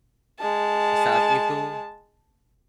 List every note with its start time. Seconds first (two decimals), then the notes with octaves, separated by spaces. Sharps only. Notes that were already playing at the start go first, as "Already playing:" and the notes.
0.40 G#3 A5